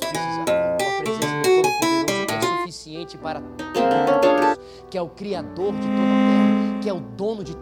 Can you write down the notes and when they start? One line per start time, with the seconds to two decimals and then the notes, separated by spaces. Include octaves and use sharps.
0.02 E4
0.14 E3
0.47 F2
0.79 G4
1.06 A3
1.22 D3
1.44 F#4
1.64 G#5
1.82 E4
2.08 G3
2.28 A2
2.42 F4
3.59 D#4
3.74 G#3 A#3 C4 E5
3.91 D3
4.07 C#4
4.22 D4 F4 G#4 C#5
4.38 G4 A4
5.64 G#3 C4